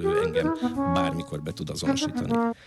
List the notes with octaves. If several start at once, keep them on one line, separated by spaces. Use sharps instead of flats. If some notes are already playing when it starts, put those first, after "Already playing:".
G4
G#4
A#4
B4
D#4
E4
B3
C#4
C#4
D#4
B3
A#3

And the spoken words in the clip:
ő engem bármikor be tud azonosítani.